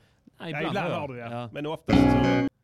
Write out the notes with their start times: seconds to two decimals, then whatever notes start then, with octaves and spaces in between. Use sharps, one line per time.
1.89 B1 G#2 C#4
2.23 B2